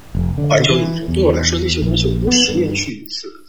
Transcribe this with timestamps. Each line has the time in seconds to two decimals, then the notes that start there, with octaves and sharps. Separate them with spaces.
0.15 F1
0.38 D3
0.70 E3
1.08 E2
1.82 A#1
2.27 B3
2.49 G2